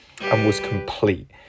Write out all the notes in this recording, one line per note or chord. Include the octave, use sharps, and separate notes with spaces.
G3 G4 B4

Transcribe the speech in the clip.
and was complete.